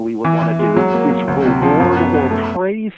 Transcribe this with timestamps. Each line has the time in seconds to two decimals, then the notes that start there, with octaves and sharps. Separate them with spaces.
0.25 E3
0.42 E3
0.59 G#3
0.77 F#3
0.93 A#3
1.11 F#3
1.28 D2
1.45 C3
1.62 F3
1.80 F#2
1.97 B3
2.14 B3
2.31 A3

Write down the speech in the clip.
we would want to do is reward or praise